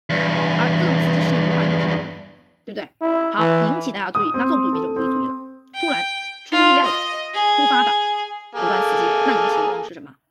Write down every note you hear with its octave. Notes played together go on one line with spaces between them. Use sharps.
E2 G2
E4
E3
D#6
C4
A4
C4
G5
F4
D#5
G#4
A#3 G#4 A4